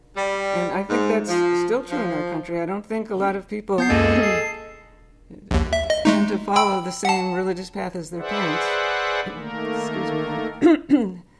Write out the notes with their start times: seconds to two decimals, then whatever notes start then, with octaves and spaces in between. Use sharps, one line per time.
0.17 G3
0.90 G#2
1.28 F3
1.90 F3
3.78 B3 G6 C7
3.90 C#2 F#2 A#3 G#4 A4 D#5
4.23 C7
5.51 A#1 D#2
5.73 E5
5.90 D#5
6.05 G#3 A3 D#4
6.56 G5 B5 E6
7.05 F#5 A5
8.18 G#4 B4 C5 D5 E5 F#5
9.35 D#3 A3 A#3 A#4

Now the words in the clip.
And I think that's still true in our country. I don't think a lot of people tend to follow the same religious path as their parents. Excuse me, I'm